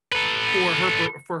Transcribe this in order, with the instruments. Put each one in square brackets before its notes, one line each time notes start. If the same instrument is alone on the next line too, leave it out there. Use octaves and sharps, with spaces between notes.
[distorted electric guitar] A4 B4